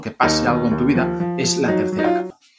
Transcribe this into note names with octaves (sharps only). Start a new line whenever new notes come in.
D#2 D#4
D#2
D#2
F3
F3
F3
F#3 D#4
F#3
D#4
F4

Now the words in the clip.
Que pase algo en tu vida, es la tercera capa.